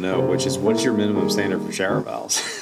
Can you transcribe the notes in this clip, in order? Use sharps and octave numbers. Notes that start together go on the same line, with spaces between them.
F#1 C3
A#3 E4 A4
D#3 G3 A#3 G#4
G#1 D2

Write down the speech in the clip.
know, which is what's your minimum standard for shower valves?